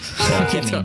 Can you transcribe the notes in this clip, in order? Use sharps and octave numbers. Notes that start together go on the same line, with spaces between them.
G#3
C5
A#4
B3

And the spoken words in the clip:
eh, Kemény